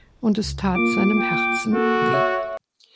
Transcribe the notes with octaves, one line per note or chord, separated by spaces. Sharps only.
C#2
A#3 F4 D6
G5
A#3 F#4 A4
C#5 E5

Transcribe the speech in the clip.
und es tat seinem Herzen weh.